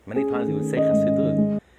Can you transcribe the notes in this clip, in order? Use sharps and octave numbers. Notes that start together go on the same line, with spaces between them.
C#4 G#4
A3
D#3
C#4
C#4 D#5
G#2
C#4
D#3
G#3